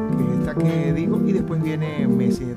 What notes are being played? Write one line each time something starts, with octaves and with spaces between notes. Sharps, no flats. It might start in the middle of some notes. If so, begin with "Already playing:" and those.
Already playing: A3
D#3 F#3 B3
D#3 E3
G3 A#3
D#3
G3 A#3